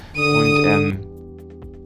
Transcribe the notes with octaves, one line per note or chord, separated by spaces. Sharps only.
D3 D#6 D#7